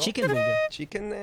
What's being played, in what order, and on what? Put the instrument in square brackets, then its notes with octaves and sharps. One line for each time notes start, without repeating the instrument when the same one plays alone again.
[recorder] C5
G#4
D#5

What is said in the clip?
צ'יקן בורגר. צ'יקן...